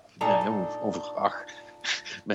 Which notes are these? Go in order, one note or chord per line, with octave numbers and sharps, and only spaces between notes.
A#2 D4 D#4 A4 A#5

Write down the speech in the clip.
Ja, joh, over, ach,